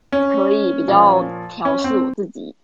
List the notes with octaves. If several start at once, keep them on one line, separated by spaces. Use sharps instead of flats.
C#4
A#2 F3
C#4
C4